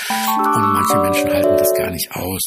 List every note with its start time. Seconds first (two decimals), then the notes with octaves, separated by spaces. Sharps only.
0.10 A3 G5 B5
0.28 A5 C#6
0.37 D4 G4 E6
0.45 D6 F#6
0.63 A3 C#6 E6
0.77 B5 D6
0.90 D4 G4 D5 F#5
1.17 D4 C#5
1.30 D5
1.43 F#4 A4 C#5 E5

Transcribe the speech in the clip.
Und manche Menschen halten das gar nicht aus.